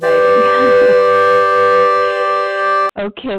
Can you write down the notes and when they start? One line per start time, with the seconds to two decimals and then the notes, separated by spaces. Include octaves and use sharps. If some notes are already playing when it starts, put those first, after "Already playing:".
0.02 G4 B4 C5 D5